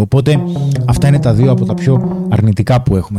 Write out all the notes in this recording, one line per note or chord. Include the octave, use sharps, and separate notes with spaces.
F3
C#3
B2
F3
D#3
F#3
F3
F#3
F3
F#3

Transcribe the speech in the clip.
Οπότε αυτά είναι τα δύο από τα πιο αρνητικά που έχουμε.